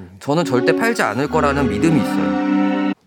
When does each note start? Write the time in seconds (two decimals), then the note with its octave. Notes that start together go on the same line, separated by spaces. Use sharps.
0.32 C#4 F#4
0.76 F6
1.23 D#2 B3 G#4 C#6 F#6
1.73 G3 C4 D4 F#5 A#5 E6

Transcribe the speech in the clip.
저는 절대 팔지 않을 거라는 믿음이 있어요.